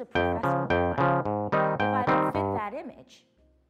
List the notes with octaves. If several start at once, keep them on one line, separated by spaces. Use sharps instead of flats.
F2 G5
C#3 F3
F2 G5
C#3 F3
G#2
D#3 G3 C4 D#4
G#2 G5
D#3 G3 C4 D#4
G2